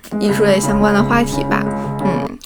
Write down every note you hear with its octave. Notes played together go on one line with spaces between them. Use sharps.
G#3
C#2
C#2
C#3
G#3
C#2
C#2
C#3
G#3
C#2
C#2
C#3